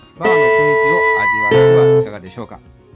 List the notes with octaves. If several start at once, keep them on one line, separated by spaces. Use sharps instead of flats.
A4 E5 B5
C3 A4